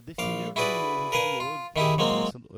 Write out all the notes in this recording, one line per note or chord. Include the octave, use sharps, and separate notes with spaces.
A#1 F5 D6
E4 F#4 G#4 B4 D5
A#4 B4 F5 G#5 A#5
F4
D#3 E4 G4 G#4
F#3 G#3 A#3 C4